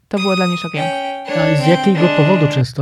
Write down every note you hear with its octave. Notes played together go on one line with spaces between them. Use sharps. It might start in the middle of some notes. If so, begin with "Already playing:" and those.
D#6
C#4 G5
D4 C#5
C4 G5
G#3 D4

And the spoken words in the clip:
to było dla mnie szokiem. A z jakiego powodu często